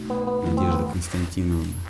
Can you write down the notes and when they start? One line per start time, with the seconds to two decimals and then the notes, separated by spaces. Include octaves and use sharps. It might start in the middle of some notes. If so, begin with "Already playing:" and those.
Already playing: C2 B2 A3 D#4 F#4
0.10 B3
0.27 B3
0.43 F#2 D#3 A3 E4
0.57 C4
0.71 B3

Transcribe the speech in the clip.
Надежда Константиновна